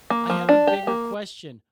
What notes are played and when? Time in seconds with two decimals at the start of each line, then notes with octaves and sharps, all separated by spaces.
0.10 A#3
0.30 F3
0.49 D4
0.67 G4
0.87 A#3